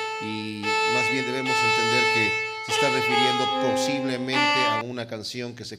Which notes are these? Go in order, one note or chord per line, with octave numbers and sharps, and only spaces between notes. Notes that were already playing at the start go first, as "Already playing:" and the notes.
Already playing: A4
A4
A4
A4
G#4
C4
D4